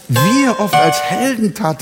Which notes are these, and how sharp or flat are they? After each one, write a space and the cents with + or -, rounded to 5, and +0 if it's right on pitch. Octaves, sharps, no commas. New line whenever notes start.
C5 +0 A5 -45
D5 +0 F#5 +0 C6 +45